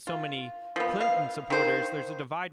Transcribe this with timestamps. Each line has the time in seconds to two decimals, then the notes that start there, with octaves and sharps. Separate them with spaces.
0.07 F4
0.76 F3 B3
1.00 F5
1.50 D#3 C5